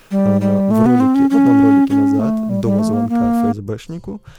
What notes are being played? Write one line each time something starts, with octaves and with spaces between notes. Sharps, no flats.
G3
G3
A3
B3
C4
C#4
C#4
C#4
A3
G3
G3
A3
A#3
A#3